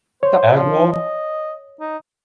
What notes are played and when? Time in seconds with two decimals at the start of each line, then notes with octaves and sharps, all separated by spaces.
0.23 C5 C#5
0.56 F3
0.92 D#5
1.81 D#4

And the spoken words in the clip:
ja. Ergo